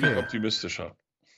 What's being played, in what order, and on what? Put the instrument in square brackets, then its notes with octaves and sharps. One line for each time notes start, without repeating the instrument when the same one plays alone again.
[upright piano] G6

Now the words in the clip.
bin ich optimistischer.